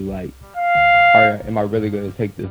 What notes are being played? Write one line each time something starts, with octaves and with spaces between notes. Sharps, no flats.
F5